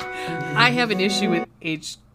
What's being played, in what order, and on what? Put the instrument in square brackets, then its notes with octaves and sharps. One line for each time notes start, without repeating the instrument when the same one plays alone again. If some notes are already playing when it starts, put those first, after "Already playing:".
Already playing: [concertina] F#4 B4 F#5
[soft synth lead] E3
C#3
D3
D3
E3
[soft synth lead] F#3 [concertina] B3 F#4 C#5 F#5
[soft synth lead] G3
A3